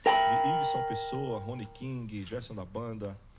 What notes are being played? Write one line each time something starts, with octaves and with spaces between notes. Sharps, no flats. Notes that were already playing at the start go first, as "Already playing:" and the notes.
A#4 G5 A5 B5